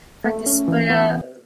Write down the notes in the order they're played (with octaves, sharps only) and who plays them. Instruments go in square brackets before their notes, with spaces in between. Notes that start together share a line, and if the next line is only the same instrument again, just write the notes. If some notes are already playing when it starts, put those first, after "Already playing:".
[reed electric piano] A3
C#4
E3
B3